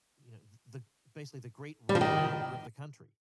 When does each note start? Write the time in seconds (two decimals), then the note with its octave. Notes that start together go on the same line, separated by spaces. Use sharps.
1.89 G3
1.95 F3
2.01 D#3